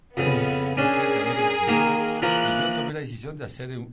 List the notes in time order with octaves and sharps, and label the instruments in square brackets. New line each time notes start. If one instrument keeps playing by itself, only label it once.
[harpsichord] F2 C#3 [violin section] B3
[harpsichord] C#4 D4 [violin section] G#4 A#4
[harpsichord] D#3 A#3
[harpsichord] E3 F3 A#3 [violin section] F#6